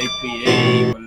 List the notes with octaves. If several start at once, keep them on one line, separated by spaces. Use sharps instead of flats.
D6
A1 B2 A3 C#4 C6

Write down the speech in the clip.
IPA con